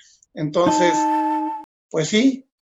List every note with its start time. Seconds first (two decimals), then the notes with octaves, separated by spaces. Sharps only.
0.66 D#4 D#5 A5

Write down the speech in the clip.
Entonces, pues sí,